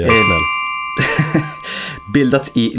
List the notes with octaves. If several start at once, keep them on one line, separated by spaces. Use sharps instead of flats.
C6 D6 C7 D7 F7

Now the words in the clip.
är Eh, snäll Bildat i